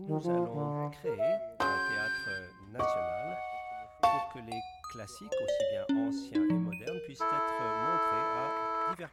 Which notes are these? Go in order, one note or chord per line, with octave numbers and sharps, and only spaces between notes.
D#3
F3
D3
A#4
E5
C#3 F#3 C6 G6
D#5 F#5 C#6 D6
F5 A5 C#6
F#5
D#6
C5
D5
C#5
C#4
D#4
F3
D#7
A#4
E4 A4